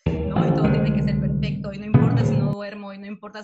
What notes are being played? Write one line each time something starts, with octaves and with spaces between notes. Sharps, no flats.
D#2
A1 D3 F3
D1 C2 D#3 G#3
A#2 C#3 E3 B3
D1 A#2